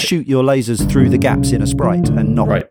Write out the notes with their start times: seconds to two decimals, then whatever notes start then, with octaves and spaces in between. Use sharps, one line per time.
0.79 G1 C2 G2
0.97 F#2 A2 C#3
1.29 B1 C#3
1.83 F3
2.04 C2 A2 D3